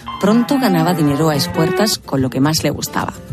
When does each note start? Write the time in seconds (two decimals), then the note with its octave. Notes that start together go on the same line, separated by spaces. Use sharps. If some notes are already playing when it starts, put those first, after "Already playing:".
0.08 C6
0.30 E3
0.50 C4
0.85 D3
1.33 F3
1.55 F#4